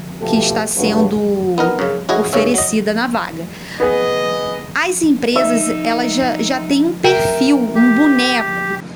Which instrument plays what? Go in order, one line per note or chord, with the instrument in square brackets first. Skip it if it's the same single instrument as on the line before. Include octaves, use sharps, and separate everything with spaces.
[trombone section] B2 F3 A3 G4 A4
C#2 G2 F3 F#3 A3 B4
[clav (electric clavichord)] B3 D#4 A#4
F#2 C#3
C#4 E4 F#4 G#4 D#5
G2 C#3 C#4 E5
F#3 D#5
[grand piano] B3 G#4 [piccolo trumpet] D#5
[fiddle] D#4 [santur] E5
[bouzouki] A#4 E5 G5
[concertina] G4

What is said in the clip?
que está sendo oferecida na vaga. As empresas, elas já, já têm um perfil, um boneco,